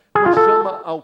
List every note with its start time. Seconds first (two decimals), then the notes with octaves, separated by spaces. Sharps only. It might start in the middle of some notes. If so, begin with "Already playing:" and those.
0.15 G#4
0.26 F4
0.37 A4